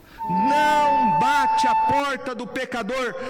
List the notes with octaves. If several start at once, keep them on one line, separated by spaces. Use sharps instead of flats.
F#2 C#3 F3 G#3 C4 A5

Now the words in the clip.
não bate a porta do pecador